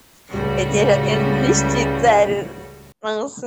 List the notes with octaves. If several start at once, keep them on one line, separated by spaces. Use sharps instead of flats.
C#2 A2 C#3 G3 F#4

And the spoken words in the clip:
Eu já tinha desistido, sério. Nossa.